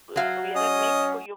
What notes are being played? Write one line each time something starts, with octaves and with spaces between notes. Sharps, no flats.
F#3 F5
C#4 D#5